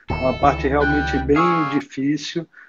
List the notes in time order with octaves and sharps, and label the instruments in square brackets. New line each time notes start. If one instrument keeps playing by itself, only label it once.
[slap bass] D1 D#2 A2 [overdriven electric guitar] A4
[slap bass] C#2 D#3 E3
[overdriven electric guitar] G3 G5 [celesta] F#6
[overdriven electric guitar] G#4 D5 [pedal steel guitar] F5 G#5 C#6 [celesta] D#6 E6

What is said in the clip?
é uma parte realmente bem difícil,